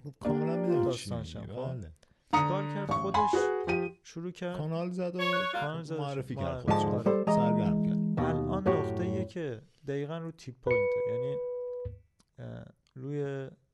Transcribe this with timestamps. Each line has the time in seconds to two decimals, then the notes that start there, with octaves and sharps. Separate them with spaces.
0.25 A#3 D4 G4
0.66 F4
2.33 D3 A#5 D#6 C#7
2.89 A1 C#6
3.14 G#5 B5 C6
3.33 F#4 G#4 B4
3.67 F3 G4 D#7
5.19 C#5
5.33 F#6
5.53 G3 A#3 F4
6.67 G#2 D3 F3 G#3 F4 A5
7.06 G3 A4 C5
7.27 E3 G#3 D#5 A#5
8.17 D#2 B2
8.66 F#2 A2 F#4 G4 C#5
10.67 B4 C#7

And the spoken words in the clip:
کاملا می‌دونم چی. خب. بله. چیکار کرد خودش شروع کرد کانال زد و کانال زدش. معرفی کرد خودشو آره سرگرم کرد الان نقطه ایه که دقیقا رو تیپ پوینته یعنی روی